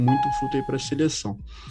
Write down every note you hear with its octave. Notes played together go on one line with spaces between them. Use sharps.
G#5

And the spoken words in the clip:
muito fruto aí para a seleção.